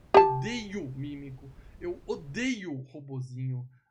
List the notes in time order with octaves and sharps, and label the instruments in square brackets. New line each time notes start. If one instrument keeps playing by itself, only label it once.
[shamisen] G4 A5